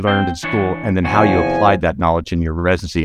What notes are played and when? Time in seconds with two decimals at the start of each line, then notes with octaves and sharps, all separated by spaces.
0.07 C4 G5
0.43 E3 D4 C#5
1.04 E2 C3 D#3 F3 F#4 G#5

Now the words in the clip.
learned in school and then how you applied that knowledge in your residency.